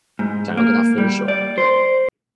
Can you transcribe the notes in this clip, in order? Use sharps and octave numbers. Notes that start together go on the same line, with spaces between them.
G#2
A#3
G3
D5
C5